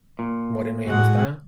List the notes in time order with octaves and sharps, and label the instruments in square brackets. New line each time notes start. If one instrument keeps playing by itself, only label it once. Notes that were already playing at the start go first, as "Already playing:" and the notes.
[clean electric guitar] A#2
[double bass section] A2 G#3 [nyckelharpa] F#4 F#5